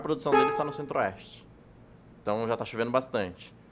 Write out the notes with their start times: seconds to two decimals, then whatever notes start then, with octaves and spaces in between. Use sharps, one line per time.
0.32 G#4 A4 G#5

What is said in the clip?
produção deles está no centro-oeste. Então já está chovendo bastante.